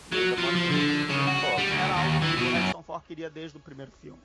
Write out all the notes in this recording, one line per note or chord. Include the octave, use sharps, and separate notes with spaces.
F#3
F3
F3
D3
C#3
F#4
G3
D2
D#2
E3
B2
F#2